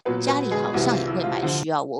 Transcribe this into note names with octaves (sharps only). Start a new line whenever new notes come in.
A#2 F#3 B3 B4
B3 B4
G#3 G#4
C2 C3 E3 F#3 F#4
F4
E4
F4
D3 F3